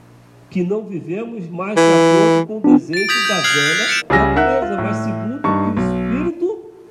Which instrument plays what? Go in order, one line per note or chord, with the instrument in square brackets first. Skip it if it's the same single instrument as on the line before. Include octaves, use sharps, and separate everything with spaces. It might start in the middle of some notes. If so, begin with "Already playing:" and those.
[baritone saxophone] E3
[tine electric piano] B3 D4
[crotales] A6 D7
D#6 G6 G#6 B6 F7
G6
F6 F#6 G#6 C7 F7 F#7
F#6 C7
A6 C#7 D7 E7
[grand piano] C#2 C#3 G3 G#5 E6 A#6
A#4 E5 F#5 F#6
F4
A2
G2 D#4 C#6
B1